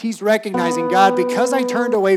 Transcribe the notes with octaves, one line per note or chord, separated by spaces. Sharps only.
B3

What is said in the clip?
he's recognizing, God, because I turned away